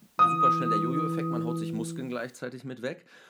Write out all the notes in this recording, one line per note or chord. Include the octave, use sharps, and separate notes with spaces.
E3 D#6